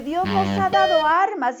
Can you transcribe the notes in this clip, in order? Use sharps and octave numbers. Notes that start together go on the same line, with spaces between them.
G2
D#5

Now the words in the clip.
Dios nos ha dado armas